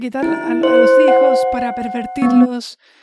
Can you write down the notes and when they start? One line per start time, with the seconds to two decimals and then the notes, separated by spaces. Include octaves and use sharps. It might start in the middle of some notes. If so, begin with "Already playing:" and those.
0.23 E4
0.63 C5
1.08 F#5
2.22 B3